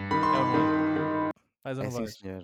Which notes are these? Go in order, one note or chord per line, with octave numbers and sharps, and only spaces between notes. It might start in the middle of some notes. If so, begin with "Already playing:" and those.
Already playing: G2
D#3 B5
C6
B5
D#3
D#3